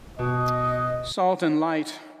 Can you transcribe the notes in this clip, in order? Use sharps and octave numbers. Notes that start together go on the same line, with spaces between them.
B2 D#5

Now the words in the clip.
Salt and light